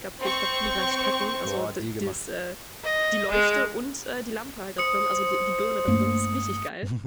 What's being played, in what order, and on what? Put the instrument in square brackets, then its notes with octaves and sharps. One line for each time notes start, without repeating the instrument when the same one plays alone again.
[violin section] C4 C#6 [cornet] C5
[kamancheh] D#5
G#3
[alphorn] C5 [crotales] D#6 C#7
[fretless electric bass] G2 A3 A#3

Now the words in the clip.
gehabt für, ich glaube, 35 Tacken. Also Boah, die gemacht. das, äh, die Leuchte und äh, die Lampe halt da drin, also die, die Birne da drin, ist richtig geil.